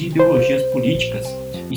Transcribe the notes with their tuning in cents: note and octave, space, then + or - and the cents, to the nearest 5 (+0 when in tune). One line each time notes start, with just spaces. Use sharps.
C5 -10